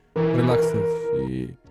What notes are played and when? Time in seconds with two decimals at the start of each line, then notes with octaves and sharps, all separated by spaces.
0.16 E3 A#4
0.51 A#4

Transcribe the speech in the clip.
relaxezi și